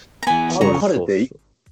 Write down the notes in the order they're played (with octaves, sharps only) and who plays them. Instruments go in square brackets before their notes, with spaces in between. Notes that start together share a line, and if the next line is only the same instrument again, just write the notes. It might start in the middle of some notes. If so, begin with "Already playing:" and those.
[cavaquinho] A#5
[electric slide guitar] E3 B3 [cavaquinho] G#5 B5
[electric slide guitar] C#3 [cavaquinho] A#5 C#6